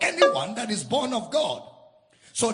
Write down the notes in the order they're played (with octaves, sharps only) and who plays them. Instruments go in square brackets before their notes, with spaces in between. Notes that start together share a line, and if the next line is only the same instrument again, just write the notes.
[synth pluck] C#5 D6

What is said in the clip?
anyone that is born of God. So